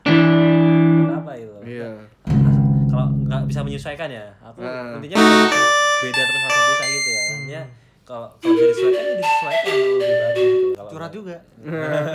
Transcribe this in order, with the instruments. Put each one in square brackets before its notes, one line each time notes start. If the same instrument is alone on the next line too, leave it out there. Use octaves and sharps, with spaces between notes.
[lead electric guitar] E3 D4
[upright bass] G#1 C#2
[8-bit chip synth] A3 D#4 F#4
D5
A5
D5
C7
[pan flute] E4
A#4
F#4
D5
A5
E5
G4
D5
F#4